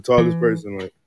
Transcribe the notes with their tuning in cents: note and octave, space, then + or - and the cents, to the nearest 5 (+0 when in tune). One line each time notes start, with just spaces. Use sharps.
E3 +25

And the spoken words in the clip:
tallest person. Like